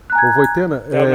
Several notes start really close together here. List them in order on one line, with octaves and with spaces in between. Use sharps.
F#6 A#5 G#5 G#6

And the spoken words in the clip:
O Voitena. Tá, é...